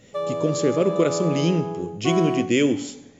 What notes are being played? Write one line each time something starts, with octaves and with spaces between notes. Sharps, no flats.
E3 G#4 D5
E4 F#4